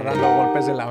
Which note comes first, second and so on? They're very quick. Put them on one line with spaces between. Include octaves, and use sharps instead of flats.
A#4 D#4 G4 F#5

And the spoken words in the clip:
Eh, dando golpes en la